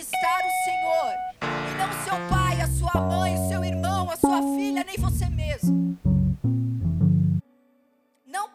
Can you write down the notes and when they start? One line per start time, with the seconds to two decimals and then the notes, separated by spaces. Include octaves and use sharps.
0.14 F#5
1.41 A#1 A#2 D3
2.12 F3
2.31 C2
2.94 F#2
4.23 C#4
4.97 A1 D#2 A#2
5.63 F3 C#4
6.05 C2 F#2 C#3 F#3
6.44 A#2 C4
6.81 F1 E3
7.00 G2 D3 F3